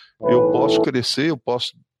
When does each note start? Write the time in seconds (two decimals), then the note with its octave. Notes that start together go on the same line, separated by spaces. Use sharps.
0.22 B1 A2 E3 B4
0.53 A4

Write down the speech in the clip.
eu posso crescer, eu posso